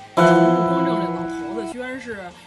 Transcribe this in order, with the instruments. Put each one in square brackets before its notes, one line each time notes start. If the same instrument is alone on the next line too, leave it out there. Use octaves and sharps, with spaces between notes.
[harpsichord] E3 F3 [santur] E4 F#5